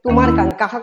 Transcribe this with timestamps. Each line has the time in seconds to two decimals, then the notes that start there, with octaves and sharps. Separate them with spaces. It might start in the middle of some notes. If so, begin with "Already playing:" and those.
0.08 D#2 D#3 A#3 C#4
0.25 E4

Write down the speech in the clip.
tu marca encaja